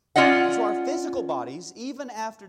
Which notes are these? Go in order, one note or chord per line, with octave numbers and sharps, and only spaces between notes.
C#4 F4 D5 D#5 F#5